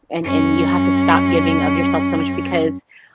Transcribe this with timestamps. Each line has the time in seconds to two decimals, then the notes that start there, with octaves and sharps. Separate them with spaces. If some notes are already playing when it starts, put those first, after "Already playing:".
0.22 F#2 C#4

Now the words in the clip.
and and you have to stop giving of yourself so much because